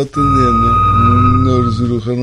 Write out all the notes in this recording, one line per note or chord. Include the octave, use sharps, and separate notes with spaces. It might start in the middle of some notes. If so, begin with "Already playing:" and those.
A#1 G2 D#6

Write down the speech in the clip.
atendiendo, un neurocirujano